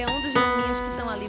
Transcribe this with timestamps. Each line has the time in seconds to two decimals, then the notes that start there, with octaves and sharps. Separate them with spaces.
0.07 A#5
0.35 B3